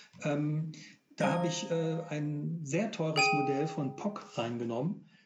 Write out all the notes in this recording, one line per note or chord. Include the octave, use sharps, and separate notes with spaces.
G3 F5 A#6
G#4 G5 D#7